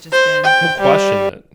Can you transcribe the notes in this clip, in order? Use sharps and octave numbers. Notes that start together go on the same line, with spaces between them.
C5
G5
G3